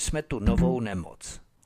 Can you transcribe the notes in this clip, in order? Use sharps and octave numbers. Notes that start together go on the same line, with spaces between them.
F#3
F3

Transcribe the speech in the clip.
jsme tu novou nemoc.